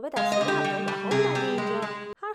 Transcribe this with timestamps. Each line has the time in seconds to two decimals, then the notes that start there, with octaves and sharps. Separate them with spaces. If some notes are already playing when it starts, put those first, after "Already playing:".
0.16 G#3 F5
0.32 D#5
0.41 D3
0.48 G4
0.64 G3
0.88 G3
1.11 C3 G#4
1.35 G3
1.58 G#3
1.82 G#3